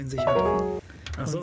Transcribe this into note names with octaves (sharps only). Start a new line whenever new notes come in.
B2 E5
C#5
F#3 A#4
G#4
F#3